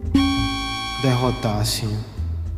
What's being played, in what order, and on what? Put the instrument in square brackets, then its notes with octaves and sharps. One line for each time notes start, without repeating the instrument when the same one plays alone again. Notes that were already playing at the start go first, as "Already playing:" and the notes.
[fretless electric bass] C#4 [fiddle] G5 C#6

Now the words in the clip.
derrotar, Senhor.